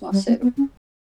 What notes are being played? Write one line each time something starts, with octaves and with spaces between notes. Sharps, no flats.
G3
A#3
B3
C#4